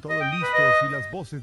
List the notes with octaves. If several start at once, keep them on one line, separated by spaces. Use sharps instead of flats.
D#5
G5
D#6
B4
D#5